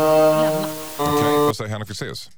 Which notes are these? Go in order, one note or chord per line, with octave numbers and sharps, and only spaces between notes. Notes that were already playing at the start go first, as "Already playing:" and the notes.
Already playing: D#3
D3